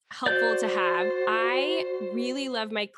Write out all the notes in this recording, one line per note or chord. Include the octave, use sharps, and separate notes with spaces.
F#4 C5 D5 G6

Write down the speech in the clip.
helpful to have. I really love my